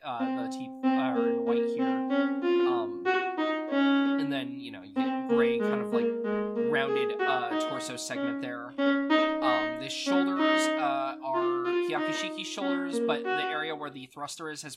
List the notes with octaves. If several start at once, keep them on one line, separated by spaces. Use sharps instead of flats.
C4
C4
A#3
A#3
C4
C#4
F4
F#4
D#4
C#4
C4
A#3
G#3
A#3
G#3
A#3
G#4
F#4
D#4
C#4
C#4
D#4
D#4
C#4
D#4
F4
F4
D#4
C#4
A#3
F#4